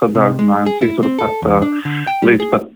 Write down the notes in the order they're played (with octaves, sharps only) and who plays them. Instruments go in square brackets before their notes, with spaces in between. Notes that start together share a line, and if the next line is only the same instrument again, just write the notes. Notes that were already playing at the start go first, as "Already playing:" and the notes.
[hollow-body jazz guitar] C3
G#3
G#4
E4
C4
A4
E2
D4
D3
G5
G3
G#4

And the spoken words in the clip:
sadārdzinājumu, citur pat līdz pat